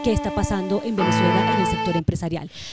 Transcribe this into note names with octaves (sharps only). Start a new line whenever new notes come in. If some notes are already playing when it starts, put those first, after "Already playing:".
Already playing: D4
A2 E3 A4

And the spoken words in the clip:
qué está pasando en Venezuela en el sector empresarial.